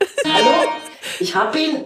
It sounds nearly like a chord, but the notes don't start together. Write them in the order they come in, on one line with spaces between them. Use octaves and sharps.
D#4 A#3 A#4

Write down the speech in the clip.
Hallo? Ich hab ihn.